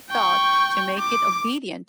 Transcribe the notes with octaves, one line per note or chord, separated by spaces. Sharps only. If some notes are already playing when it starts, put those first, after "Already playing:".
G5 C#6
D6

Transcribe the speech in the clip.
thought to make it obedient